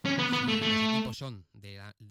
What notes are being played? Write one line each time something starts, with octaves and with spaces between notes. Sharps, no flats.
C#4
B3
B3
A3
A3